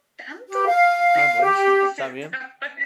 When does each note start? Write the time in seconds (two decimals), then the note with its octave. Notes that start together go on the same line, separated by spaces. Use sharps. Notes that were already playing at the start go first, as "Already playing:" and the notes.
0.49 G4
0.67 F5
1.41 G4